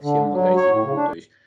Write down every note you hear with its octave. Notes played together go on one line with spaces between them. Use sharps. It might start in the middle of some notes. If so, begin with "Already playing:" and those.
D3
F#3
C#5
A2
C#3
D4